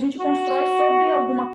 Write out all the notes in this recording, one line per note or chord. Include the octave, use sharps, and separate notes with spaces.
F#4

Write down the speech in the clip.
gente constrói sobre alguma